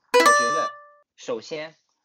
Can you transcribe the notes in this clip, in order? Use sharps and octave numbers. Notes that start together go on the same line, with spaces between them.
B4
E4
D5